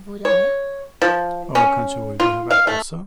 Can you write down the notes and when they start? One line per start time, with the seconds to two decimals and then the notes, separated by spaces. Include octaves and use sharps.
0.25 C#5
1.02 F3
1.55 C#4
2.20 F4
2.51 F5
2.67 A3